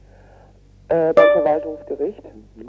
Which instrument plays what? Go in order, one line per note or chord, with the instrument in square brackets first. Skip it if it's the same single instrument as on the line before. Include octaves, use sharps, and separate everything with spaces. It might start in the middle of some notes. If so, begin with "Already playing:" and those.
[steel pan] D5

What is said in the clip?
äh, beim Verwaltungsgericht, mhm.